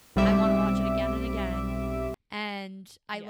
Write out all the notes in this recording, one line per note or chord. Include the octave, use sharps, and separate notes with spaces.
B1 G3 C4 E5 D6